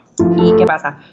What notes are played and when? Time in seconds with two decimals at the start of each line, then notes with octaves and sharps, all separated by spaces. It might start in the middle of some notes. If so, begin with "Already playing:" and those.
0.19 G2 F3 A3 E4 F4
0.39 A4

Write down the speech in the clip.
¿Y qué pasa?